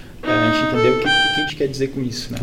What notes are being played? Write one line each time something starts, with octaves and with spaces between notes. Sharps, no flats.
D#4
A4
G5